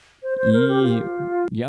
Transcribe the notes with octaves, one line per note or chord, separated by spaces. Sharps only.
C5
C5
A#4
G4
F4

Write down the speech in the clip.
И я